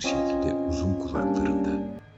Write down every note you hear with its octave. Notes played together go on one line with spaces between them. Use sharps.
C4 C#4 F4 C#5 D#5
G3 A#3 C#4 D4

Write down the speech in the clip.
şekilde uzun kulaklarında